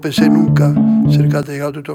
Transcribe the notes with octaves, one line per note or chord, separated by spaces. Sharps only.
A3 D4
D3
A3 C#4
D3